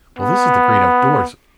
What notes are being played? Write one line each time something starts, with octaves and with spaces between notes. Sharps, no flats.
B3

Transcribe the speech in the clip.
well this is the great outdoors